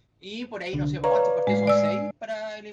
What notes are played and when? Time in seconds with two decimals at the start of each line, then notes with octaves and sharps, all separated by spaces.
0.73 C2 D3
1.04 B4 C#5 D5 F5 A#5
1.47 A2 G#3 C7
1.67 D5 G#5 E6